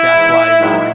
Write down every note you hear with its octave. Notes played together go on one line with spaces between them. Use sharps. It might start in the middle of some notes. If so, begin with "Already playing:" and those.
Already playing: E4
G#2 E3
G#2 D#3 F#3